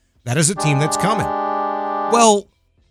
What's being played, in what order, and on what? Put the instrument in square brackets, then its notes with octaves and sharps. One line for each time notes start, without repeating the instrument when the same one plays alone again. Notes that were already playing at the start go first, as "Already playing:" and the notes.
[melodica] G#3 D4 G4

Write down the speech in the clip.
That is a team that's coming. Well,